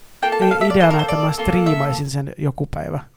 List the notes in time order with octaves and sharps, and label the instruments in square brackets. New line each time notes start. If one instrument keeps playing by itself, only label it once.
[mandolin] A#3 F4 A4 G5
A5
G5
F5
E5
D5
A#3 F4 A4 C5
A#4
C5
D5
A#3 F4 A4
E5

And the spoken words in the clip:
ideana, että mä striimaisin sen joku päivä